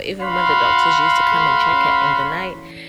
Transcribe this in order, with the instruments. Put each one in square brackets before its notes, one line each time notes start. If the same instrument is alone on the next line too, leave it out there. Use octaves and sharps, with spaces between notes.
[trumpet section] F#4 F5 B5 C6